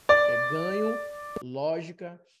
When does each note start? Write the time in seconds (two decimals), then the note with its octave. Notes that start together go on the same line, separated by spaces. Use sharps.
0.09 D5